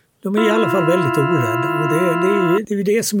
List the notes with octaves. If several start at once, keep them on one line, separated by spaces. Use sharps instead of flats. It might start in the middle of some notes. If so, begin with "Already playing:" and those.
E4 F4